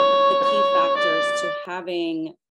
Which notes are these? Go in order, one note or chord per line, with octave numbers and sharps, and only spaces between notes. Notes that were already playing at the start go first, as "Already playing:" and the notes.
Already playing: C#5
C#5
D5